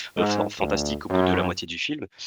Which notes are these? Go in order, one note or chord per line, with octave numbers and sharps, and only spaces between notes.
G#2
D2
F#2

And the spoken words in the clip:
fan- fantastique au bout de la moitié du film.